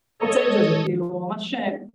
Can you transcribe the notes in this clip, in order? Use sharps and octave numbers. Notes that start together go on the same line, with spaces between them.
A4 C#5 D#5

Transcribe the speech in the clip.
חוצה את זה, זה כאילו ממש, אה,